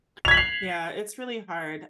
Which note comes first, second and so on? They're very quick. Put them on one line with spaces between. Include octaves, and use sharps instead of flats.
F7 G#6 B6 F#7 C7